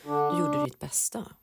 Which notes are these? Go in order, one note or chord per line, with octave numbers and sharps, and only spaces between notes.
D3 D4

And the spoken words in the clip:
Du gjorde ditt bästa.